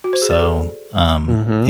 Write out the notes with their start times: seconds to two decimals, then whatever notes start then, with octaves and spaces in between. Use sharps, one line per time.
0.04 F#4
0.13 C5
0.22 G#4
0.31 D5
0.39 A4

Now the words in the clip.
So um, mm-hmm.